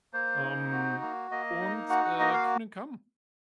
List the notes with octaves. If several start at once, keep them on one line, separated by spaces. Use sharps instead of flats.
A#3 C5
D#4
F#4
A#3
A#3 D#5
D#4
F#4 F#5
F#5
A#3 D#5
F5